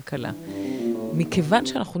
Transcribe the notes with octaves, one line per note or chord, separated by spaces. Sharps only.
G2
E3
G2
C3
A#2
A2
D#2
B2
C#2
C3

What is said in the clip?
קלה. מכיוון שאנחנו